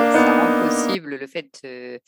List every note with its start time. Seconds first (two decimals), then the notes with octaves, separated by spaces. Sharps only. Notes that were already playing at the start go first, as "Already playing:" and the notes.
Already playing: A#3 D4
0.14 B3 D#4